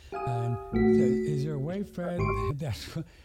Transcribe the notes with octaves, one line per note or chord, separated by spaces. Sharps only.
G4 F5 G#5 D#6
A1 A3 F#4 B6
G#1 G#2 G4 C6 C#6 D7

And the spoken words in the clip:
And so is there a way, Fred, that,